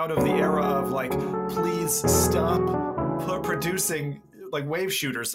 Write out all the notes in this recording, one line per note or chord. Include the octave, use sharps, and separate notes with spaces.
D2 D3 F#3 B3
G#4
E4
F#4
G#4
D2 C#3 F#3 G#4
A4
A4
E2 B2 F#3 G#4
A4
G#4
F#4
D4
D2 C#3 E3 E4
G#4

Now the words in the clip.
out of the era of like, please stop producing like wave shooters.